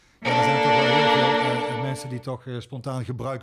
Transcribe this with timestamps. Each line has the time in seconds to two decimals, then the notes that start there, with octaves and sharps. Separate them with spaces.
0.23 A#3 D4 A4